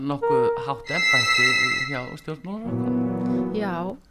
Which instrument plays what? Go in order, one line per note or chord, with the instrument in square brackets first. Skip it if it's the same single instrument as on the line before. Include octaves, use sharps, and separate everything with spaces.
[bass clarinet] A#4
[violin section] E6 B6 C7
[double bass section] A#2 E3 F#3 B3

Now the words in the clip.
nokkuð hátt ennbætti hjá stjórnmálarókanum. Já,